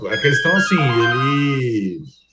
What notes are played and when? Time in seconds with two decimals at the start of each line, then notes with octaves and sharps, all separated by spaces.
0.11 G#6
0.22 G6
0.34 G#6
0.44 G#6
0.56 F6
0.67 D#6
0.78 F5
0.89 C6
1.00 G6
1.11 D#6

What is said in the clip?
A questão assim, ele